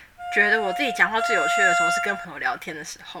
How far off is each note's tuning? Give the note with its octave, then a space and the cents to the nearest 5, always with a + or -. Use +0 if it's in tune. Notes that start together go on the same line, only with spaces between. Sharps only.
F5 +20
F5 -10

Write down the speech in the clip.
觉得我自己讲话最有趣的时候是跟朋友聊天的时候。